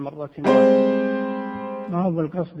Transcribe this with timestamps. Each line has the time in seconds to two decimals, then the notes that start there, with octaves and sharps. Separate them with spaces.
0.44 G3 G#3 C4 C5